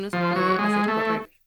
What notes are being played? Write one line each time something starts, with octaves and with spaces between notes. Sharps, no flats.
F3
F#3
G#3
A3